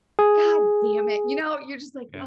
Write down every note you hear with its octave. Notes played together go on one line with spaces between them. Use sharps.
G#4